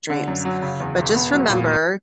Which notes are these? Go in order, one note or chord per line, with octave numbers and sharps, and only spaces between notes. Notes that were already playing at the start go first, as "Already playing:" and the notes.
D3
F#2
F#3
C#3
E2
E1
B3
F#3
A#2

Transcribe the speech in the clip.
dreams. But just remember